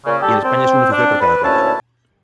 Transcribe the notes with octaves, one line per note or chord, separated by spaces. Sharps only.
A#2 C#3
G3 G4 A4
C4
D4
B4
D2 A#2 C#4 E4 C#5 A5